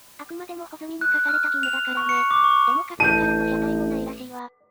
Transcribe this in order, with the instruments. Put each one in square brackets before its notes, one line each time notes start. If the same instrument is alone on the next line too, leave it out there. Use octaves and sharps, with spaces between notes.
[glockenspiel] F#6
F6
F7
C#6
C#7
D6
C#6
[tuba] A1 [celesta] A5 G6 [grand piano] D#7